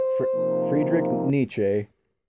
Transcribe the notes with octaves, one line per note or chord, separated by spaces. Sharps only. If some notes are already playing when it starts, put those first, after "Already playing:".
Already playing: C5
C3 F3 A#3 D#4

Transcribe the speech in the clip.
Friedrich Nietzsche